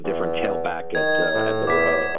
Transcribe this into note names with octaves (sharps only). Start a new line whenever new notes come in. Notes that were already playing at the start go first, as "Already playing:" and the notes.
E2
D#3 G#6
A2
E2 D6 B6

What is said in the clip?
different tailback at uh, at the uh,